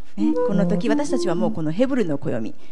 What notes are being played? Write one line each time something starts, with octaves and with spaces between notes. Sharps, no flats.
D#4
B4
F3
D4
F4
A3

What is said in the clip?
ね、この時私たちはもうこのヘブルの暦